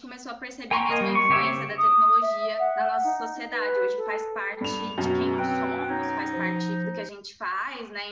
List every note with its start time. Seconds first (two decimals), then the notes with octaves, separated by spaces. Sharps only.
0.71 G5 G#5 A#5 C6 C#6
0.89 A#3 A#4 D#5 G#5
1.01 G3
1.15 C#6
1.30 C#3 G4 C#5 E5
1.42 C4
1.78 D#6
2.22 E5
2.59 F#5
3.04 D#4
3.52 B4
3.97 A4
4.61 G2 F7
4.98 F#2 B2
5.39 C4 B4 G5
5.89 D#4 C#5
6.34 F3